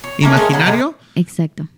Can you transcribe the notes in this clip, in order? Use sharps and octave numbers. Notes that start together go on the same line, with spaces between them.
C#5
A3 A#3 C#4 A#5
G#3 A3 C#4 A#4
C#3 F#3 B3
A2 C3 G#3 A#5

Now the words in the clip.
imaginario, Exacto.